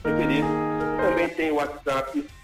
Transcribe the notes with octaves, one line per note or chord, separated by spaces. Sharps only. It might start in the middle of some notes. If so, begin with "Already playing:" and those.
D#3 A#3 D#4 A#4
G#4
A#4
C5